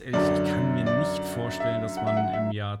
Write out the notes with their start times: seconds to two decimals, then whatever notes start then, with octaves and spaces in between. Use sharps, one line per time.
0.13 F#2 D3 F#3 D5
0.86 D5
1.60 E5
1.97 F#5
2.07 E5
2.17 F#5
2.33 E5